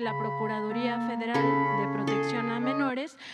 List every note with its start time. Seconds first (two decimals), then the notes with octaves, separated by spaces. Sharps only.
0.02 C#3 B5
0.70 A#3 A4
1.34 C#3 A4 B5
1.65 C#4
2.07 G#4 A4
2.63 C#4 D#5